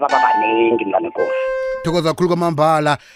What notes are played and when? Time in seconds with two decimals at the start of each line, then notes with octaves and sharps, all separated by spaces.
0.09 F#5 A5 C6
1.17 C5